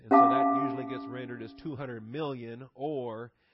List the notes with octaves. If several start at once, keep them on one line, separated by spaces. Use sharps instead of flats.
C#4 G4 E5 F5 A5 D6